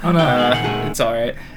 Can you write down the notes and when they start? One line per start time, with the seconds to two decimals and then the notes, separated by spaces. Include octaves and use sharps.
0.04 G3
0.19 D#3 C4 D#4 G5
0.36 G#3 A#3 G#4
0.50 A#2 G#4 F#5
0.64 D#3 G#3 A3